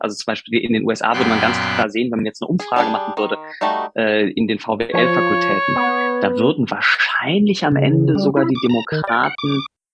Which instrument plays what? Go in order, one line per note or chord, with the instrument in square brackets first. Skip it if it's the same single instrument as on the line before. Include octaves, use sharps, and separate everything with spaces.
[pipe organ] F#2 A#2 B3 G5 C6 F#6
[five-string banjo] G#4
G3 D4 G#4
D#3
G3 A3 D#4 F#4
[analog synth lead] F3 [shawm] C#5
[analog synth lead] B3
[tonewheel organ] C#3
G3
E4
D6
A#5
D#3
D5
F#5
D6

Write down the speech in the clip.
Also zum Beispiel in den USA würde man ganz klar sehen, wenn man jetzt eine Umfrage machen würde äh, in den VWL-Fakultäten, da würden wahrscheinlich am Ende sogar die Demokraten